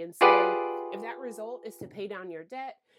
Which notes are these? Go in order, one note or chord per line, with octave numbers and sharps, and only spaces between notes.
F4 G4 G#4 B4 D5 F#5